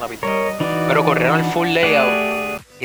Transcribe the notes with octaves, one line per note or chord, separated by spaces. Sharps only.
G3 A#4 C#5 D#5
E3 D#4 F#4 D5
D4 F#5
A3 G4 G#4 D5 F#5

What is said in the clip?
la pista. Pero corrieron el full layout y